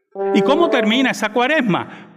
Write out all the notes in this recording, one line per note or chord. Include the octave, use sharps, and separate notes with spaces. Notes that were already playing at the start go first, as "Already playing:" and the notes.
G3
A3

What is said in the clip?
¿Y cómo termina esa cuaresma?